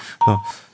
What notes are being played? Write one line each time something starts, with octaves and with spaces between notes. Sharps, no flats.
A#5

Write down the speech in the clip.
그래서